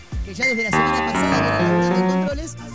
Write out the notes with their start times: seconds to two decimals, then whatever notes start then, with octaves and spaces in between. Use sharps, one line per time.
0.43 C7
0.73 D#2
1.14 F#2
1.32 G#1
1.59 F3
1.91 F#3